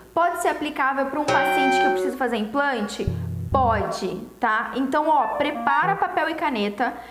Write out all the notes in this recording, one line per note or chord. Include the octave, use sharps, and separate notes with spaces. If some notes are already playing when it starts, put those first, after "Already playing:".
F#3 G5
F#2 B2 E3
D#2 G#2 G3 G#3
A5
D5
A#3
A#5
E3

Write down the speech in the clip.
Pode ser aplicável para um paciente que eu preciso fazer implante? Pode, tá? Então, ó, prepara papel e caneta